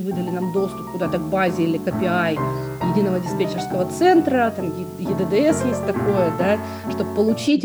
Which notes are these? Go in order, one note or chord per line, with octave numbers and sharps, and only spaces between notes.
A#1 A#2 F#3 A3 G5
A5
A#5
C2 C3 F#3 A3 D6
D6
A#5
D#2 D#3 A3 D6
G1 G2 D3 F#3 A3
A#1 A2 A3
C2 C3 D#3 G3 C6
C2 C3 D#3 A3 A#5
D2 C3 D#3 G3 A5
D#5
F#5
F#1 F#2 D#3 F#3 A3 G5
F#2 D3 G3 F#5
F#5
D#5
F#1 F#2 F#3 A4
F#1 F#2 D#3 A3
F#1 F#2 F#3 A3 A#4
C5
D5
G4
C2 A#2 A3 G4
G4
A4
F#2 F#3 A3
F#2 F#3 A3
A#2 A3 D5